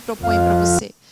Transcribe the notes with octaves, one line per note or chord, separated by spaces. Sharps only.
F2 F5